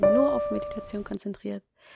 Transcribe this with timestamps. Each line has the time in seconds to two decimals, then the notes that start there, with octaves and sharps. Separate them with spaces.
0.03 D5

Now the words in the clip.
nur auf Meditation konzentriert,